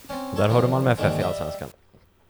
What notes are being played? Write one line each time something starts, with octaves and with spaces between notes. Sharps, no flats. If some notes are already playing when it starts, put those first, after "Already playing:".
C4 C#4
A4 C#5
D3 E3 F3 C4
D#2 G#2 D3 D#3 G#3
G3 D#5 E5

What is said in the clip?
Och där har du Malmö FF i Allsvenskan.